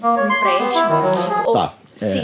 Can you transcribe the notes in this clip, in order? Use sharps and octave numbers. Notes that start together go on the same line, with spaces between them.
A#3
C#5
C6
G4
B3
E4
D#3
F#3
F3
G#4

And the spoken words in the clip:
um empréstimo, algo tipo? Ou tá, se é.